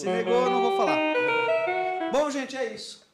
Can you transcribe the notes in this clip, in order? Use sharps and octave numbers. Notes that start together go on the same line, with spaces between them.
F#3
F#3
G4
D#4
B4
A#4
E5
F#4
E4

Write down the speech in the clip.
Se negou, não vou falar. Bom, gente, é isso.